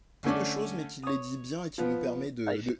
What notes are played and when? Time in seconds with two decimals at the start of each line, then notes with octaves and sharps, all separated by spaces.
0.24 D3 A3 C#4 A4 D5
1.03 C#5 D#6
1.78 F3 B3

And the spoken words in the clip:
peu de choses, mais qui les dit bien et qui nous permet de, ah, de,